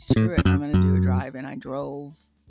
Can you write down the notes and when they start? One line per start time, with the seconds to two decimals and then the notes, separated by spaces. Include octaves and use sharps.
0.10 C3
0.16 A2
0.38 E2
0.45 F#2
0.74 F#2